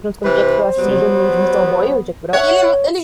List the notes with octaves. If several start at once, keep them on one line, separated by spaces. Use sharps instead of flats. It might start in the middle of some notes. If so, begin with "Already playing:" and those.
C3 E3 B4 C5
F#3 G3 B3
C#5 E5 F#5